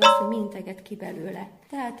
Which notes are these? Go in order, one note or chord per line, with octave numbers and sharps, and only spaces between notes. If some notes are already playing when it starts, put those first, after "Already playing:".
C#5 D5 A#5 C6 E6